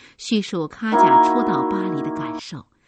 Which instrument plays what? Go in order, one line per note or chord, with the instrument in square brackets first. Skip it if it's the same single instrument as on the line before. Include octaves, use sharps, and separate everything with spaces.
[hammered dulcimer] D#3 A#3 E4 F#4